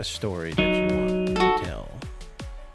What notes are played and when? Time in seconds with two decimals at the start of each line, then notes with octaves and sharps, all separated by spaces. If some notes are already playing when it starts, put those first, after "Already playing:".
0.58 F#3 D#4
1.36 F#4 A4